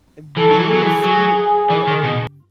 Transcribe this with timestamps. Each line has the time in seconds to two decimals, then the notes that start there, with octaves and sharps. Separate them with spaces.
0.37 E3 A4
0.51 F#3
0.59 E3
0.70 F#3 G#4
0.82 E3
1.04 F#3
1.71 E3
1.88 D#3
2.04 B2